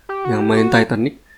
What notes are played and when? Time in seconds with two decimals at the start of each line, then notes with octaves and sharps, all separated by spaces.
0.09 G4
0.25 F#4
0.41 G4
0.53 G4
0.57 F#4